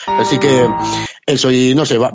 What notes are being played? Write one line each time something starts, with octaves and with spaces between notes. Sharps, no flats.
G3 A#5
G3
A2
A1
A2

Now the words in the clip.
así que eso, y no sé,